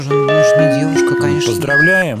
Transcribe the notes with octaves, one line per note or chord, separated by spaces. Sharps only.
G#4
D#5
C#4
F4
G#6